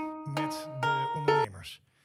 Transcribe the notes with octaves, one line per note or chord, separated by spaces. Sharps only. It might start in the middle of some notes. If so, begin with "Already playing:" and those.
Already playing: D#4
D#4
A#4
A4 A#4